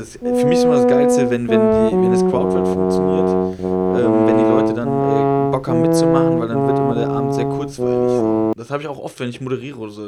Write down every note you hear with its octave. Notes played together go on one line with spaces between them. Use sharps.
B3
A3
F#3
F#2
F#2
F#2
A2
C#3
E3
C#3
C#3
B2
A2